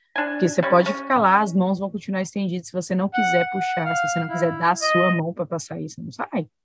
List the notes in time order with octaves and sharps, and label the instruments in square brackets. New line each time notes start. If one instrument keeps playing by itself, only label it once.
[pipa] D4 G#5
G3 C#4
C#4
[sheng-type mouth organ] F#5
F#5
F5
E4
D#5